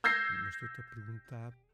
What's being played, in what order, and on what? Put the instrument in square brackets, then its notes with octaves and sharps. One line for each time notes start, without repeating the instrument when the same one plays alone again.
[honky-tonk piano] E6 G6 G#6 A#6 C7